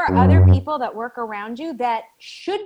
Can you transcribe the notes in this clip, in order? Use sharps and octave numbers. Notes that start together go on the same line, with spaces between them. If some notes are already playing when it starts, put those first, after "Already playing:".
F#2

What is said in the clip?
are other people that work around you that should